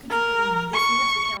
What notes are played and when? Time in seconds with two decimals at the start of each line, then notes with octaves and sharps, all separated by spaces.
0.10 A#4
0.74 C#6